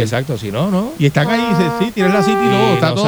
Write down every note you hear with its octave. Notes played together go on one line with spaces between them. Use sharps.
A#3
G4